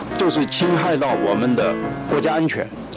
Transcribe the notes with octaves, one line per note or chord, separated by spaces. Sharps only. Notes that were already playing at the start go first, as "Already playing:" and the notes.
A#3 D#4 F#4
C3
E3 G#3 C#4 F4
C3
E3 G#3 C#4 F4
C#3
E3 A3
C#3
E3 A3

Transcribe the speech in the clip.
就是侵害到我们的国家安全，